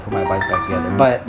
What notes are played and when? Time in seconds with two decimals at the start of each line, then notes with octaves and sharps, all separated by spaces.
0.12 G4
0.26 A#5
0.41 A6
0.53 D6
0.71 B3
0.90 G2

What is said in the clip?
put my bike back together. But